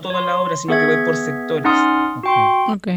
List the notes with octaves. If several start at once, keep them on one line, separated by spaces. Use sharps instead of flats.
C#5 C6
B3 G#4 E5 G#6
C#4 D#4 F#5 C6 D#6 F6
F#4 G5 C6